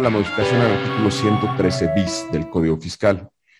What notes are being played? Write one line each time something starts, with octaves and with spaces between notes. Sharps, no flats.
F2
C#4 D#4 F5 F6
C3 C#4 G4 B4 D5 F5
F#5 C#6
C#5 E5
E4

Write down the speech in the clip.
La modificación al artículo 113 bis del Código Fiscal,